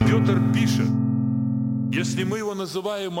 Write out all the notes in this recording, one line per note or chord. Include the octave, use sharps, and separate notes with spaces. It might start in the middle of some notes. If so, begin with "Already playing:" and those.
A2 C3